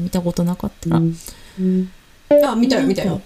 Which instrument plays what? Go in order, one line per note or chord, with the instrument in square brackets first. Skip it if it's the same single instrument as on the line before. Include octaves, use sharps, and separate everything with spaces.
[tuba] E3
F#3
[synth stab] D4